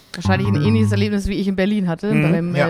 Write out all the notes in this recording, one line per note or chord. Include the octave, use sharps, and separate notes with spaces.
G2
C3
G#2
D3
G#2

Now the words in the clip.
Wahrscheinlich ein ähnliches Erlebnis, wie ich in Berlin hatte, Mhm, beim ja.